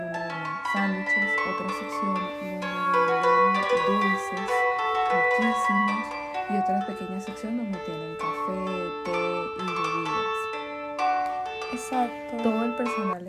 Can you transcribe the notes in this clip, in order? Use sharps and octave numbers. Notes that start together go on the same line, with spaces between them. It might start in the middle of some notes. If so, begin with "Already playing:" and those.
Already playing: E4
A5
C#4
C#6
B5
D4 A5
B5
A4
C#6
D4 D6
C#6
D4
C#4 C#5
B4
F#4
B4
G4 D5
C#5
B4
C#5
G4
A4
F#4 B4
A4
F#4
A4
B4
B4
F#4 C#5
B5
D4 D6
D6
F#4
A4
D4
A4
D4 C#6
A4
C#6
A4 D6
A4
D6
C#6
D6
A4 C#6
D4
F#4 D6
A4
D6
D4
A4
A3 C#6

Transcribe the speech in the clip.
donde venden sándwiches, otra sección donde venden dulces riquísimos y otra pequeña sección donde tienen café, té y bebidas. Exacto. Todo el personal